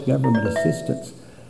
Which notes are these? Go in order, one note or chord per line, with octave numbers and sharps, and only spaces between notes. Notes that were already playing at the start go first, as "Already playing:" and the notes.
E4
D5
B4
E5